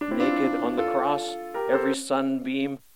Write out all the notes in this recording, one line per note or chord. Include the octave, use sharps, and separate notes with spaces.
D4
C4 E4
D4 F4
F4 A4
G4 A#4
A4 C5